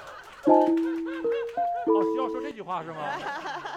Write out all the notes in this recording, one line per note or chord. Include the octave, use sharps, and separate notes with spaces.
D#4 F4 C5 D#5 G#5 A5
E4
A#4
F5
E4 A4 B5